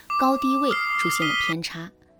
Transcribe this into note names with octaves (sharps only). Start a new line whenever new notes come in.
D6
D#6 F6 C7
D#6 B6 D#7 G7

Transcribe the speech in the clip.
高低位出现了偏差。